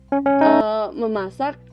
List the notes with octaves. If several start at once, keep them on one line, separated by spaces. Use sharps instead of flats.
C#4
C#4
D#4